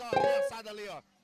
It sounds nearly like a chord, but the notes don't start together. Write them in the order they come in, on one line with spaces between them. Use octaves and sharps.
C5 G5 G#5 C#5